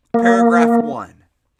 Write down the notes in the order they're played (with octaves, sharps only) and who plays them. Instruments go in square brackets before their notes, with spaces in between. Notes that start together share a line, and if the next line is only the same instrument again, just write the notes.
[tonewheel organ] A#3